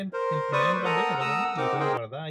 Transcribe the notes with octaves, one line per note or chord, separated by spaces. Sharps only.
A#4 C5
B4 C5 D5 C#6 D#6
A4 A#4 F#5 A#5 D#6
F#5 A#5 D#6 E6
C4 D#4 A#4 F#5 D6
D#4 G#4 A#4 C5 G5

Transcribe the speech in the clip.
en, el primer año de pandemia, ¿te acuerdas? Y la tuvieron guardada